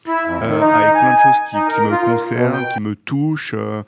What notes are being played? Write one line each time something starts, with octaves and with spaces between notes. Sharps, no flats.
E4
F2
D#3
D#4
G#5
D#4
A#4
F4
A#3
B2
G5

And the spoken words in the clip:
Euh, avec plein de choses qui, qui, me concernent, qui me touchent.